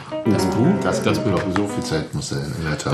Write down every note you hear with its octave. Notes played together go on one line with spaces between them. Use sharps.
D#4
G3
F#3
C3
A3
D#4
B3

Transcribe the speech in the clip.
Uhuhu, Das, das Bild, Bildblog. so viel Zeit muss er in der Tat.